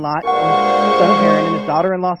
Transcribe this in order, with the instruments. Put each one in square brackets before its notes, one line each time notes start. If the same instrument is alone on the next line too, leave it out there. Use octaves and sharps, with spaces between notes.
[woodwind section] G2 A#2 C#6 [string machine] G#3 C5 [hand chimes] A#4 F#5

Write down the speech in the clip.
Lot, and son of Haran, and his daughter-in-law